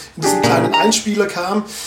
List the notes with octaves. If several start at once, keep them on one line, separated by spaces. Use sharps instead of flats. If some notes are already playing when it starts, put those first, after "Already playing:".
D4 G4 G#4
A#2 C#3
A#5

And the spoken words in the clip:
in diesem kleinen Einspieler kam,